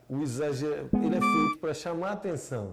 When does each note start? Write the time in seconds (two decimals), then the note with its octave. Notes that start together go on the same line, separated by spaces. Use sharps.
0.93 G#3 B3
1.21 D6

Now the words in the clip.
o exagero, ele é feito para chamar atenção.